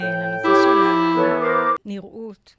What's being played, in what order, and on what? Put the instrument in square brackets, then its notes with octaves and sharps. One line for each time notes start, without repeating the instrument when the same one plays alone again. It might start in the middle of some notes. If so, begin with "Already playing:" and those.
[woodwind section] A2 G5
[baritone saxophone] E4 [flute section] G4 C#5 D6
[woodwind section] E3 B3 [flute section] A4 C#5
[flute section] A#4 C5 D6